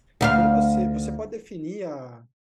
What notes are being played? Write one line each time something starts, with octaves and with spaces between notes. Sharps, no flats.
D2 E4 F5